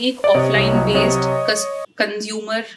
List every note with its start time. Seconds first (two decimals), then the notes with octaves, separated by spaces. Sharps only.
0.24 D5
0.35 C3 C#5 D#5
0.55 C2
0.75 F#3
0.94 C3 C#5 D#5